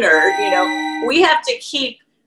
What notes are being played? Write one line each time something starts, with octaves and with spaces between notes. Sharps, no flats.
D#4 G5 B6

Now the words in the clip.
tuner, you know, we have to keep